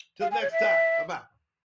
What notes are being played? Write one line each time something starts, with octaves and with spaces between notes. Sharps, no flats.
F5
G#5
C#5
E5